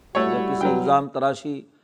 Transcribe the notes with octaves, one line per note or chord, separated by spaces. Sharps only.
G3 A3 E4 F#4 C#5
F#3 B4 G5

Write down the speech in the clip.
یا کسی الزام تراشی